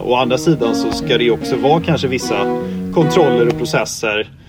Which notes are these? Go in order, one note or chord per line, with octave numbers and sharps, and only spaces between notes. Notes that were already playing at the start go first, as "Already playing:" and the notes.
D#3
A#3 C#4
D#3
A#3 C#4
F#2
E3 B3 F#4 B4
F#2
E3 B3 F#4 B4
D#3